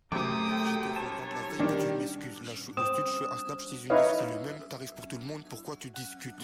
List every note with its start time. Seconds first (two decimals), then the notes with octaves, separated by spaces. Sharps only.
0.12 F#2 C3 A3 G5 D6 D#6
0.96 C#5 A5
1.59 D#3 G3 D4 G4
2.77 C4 D#6 E7
3.90 D#4 E4 B4 C#5 D#5 F5